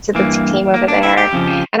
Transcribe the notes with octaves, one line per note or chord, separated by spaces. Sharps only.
G2 E3 A#3
A#3
D4
E4
G4
F2 C#3 F3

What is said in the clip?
to the team over there. And